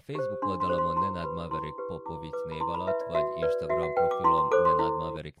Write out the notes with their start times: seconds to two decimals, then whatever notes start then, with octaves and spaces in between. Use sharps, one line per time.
0.15 G4 C5
0.42 D4 C6
0.60 C6
0.69 G4 C5
0.78 C6
0.96 E4 C6
1.24 G4 B4 B5
1.51 E4 C6
1.78 G4 B4
2.06 E4 D6
2.33 B4 D6
2.52 B5
2.60 E4 C6
2.74 B5
2.87 B4 E5
3.01 D5
3.15 F#4 E5
3.42 B4 D5
3.70 F#4 E5
3.83 F#5
3.97 B4 G5
4.11 D6
4.24 E4 C6
4.38 C6
4.51 A4 C5 D6
4.65 C6
4.79 E4